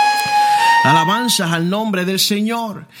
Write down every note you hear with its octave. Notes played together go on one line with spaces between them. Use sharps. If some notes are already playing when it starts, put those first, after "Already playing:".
Already playing: G#5
A#5